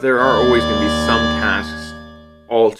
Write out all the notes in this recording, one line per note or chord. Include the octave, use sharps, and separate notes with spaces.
D#2 D5 G#6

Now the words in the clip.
there are always going to be some tasks all